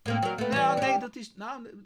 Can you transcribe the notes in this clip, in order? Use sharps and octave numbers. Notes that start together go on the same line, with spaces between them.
A2 A#3 C4
F#3 A#4
A3 B3
E3 G3
C#4 G4